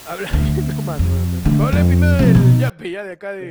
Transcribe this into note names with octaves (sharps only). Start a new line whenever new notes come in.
D2
F2
D3 A3
F2
C3 F3
B2 D#4